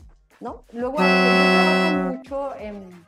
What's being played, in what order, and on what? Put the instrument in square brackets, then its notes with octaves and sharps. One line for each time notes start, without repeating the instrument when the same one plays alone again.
[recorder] F#3 [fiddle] C4 E5